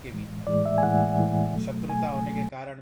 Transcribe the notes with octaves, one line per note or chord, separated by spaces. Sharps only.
A2 E3 G#3
A2 E3 G#3 D5
E5
G#5
A2 E3 G#3 F#5
A2 E3 G#3
B2 F#3 A3
B2 F#3 A3 G#5
B2 F#3 A3